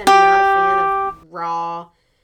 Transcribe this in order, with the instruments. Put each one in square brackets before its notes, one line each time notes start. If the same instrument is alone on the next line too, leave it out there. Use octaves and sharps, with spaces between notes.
[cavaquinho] G4